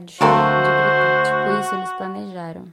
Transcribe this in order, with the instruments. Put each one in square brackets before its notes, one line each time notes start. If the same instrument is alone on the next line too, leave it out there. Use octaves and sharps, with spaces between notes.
[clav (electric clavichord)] D2 [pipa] A3 A#3 C4 [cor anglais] F#4 [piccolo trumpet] C5